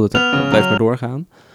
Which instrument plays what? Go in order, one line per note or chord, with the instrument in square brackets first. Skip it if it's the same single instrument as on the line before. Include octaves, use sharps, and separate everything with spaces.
[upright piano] B3 [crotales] F6 F7
[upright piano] C#3
F#3